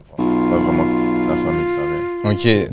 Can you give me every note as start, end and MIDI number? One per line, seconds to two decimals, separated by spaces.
0.19 1.77 35
0.19 2.64 65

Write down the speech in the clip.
C'est pas vraiment de la famille que ça vient. OK,